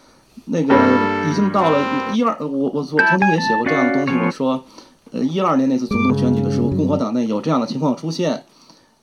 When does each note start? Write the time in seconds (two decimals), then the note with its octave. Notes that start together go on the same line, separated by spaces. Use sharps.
0.70 G2 G3 A#3 A4
1.61 C4
2.99 E4 A5 G6
3.22 G#5
3.38 A5
3.66 C#4 F#4 D5 F5
4.07 F3 A#3 B3 C#4 C#5
5.91 G2 G#3 D6
6.10 C#3
6.71 G2 F#3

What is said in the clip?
那个已经到了一二，我我我曾经也写过这样的东西，我说，呃，一二年那次总统选举的时候，共和党内有这样的情况出现。